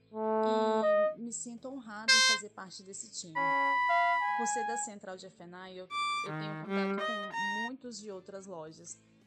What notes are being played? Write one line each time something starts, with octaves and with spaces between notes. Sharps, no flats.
A3
D#5
C5
C#4 B5
F5
G#5
D6
D#3
G3
D#5
A#5